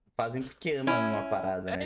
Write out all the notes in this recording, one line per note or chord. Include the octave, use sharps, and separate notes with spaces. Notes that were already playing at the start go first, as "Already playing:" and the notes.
C#4 E4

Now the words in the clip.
Fazem porque ama a mesma parada, É, né?